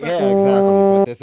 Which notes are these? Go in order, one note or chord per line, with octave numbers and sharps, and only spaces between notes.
G3